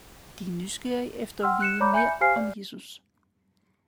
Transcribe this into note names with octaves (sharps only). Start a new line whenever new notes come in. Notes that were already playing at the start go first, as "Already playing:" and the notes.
F#5 G5 C6 E6 F6
F#6 C#7 E7
C#5 D5 A#5 B5 D6 G6
E5 G#5 B5 G6 C#7
G4 C5 F5 G#5 F6 C7
D5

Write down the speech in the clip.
De er nysgerrige efter at vide mere om Jesus.